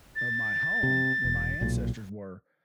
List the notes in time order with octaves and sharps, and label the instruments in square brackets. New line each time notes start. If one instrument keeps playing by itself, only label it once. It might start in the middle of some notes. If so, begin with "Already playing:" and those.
[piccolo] A6
[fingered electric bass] C3
E1
B1 A#2